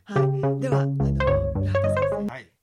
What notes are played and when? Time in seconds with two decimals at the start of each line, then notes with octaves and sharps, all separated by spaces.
0.16 C#3 G4
0.43 C#3
0.72 C#3
1.00 C#2
1.20 C5
1.27 G1 C#5
1.55 G2
1.75 C#5
1.83 G1 D#5
1.97 C5
2.02 C#5
2.12 G#3